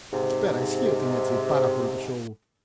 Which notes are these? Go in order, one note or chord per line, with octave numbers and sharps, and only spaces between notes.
G#2 C3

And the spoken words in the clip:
Εκεί πέρα. Ισχύει ότι είναι έτσι πάρα πολύ το show